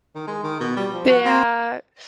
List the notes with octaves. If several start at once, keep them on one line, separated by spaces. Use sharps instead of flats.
D#3
G#3
D#3
B2
G3
F3
F#4
C4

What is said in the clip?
der